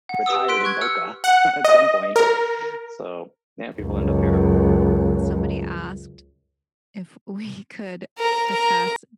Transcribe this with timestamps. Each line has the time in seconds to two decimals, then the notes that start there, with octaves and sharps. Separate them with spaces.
0.09 F#5
0.26 G4 B4 D#6 E6
0.48 C6 F#6 B6 D7
0.64 C#6 F#6 G#6
0.81 E6 F6 C#7
1.24 F#5
1.65 D#5
2.16 A#4
3.76 C#2 F#2
8.18 A#4
8.51 A#4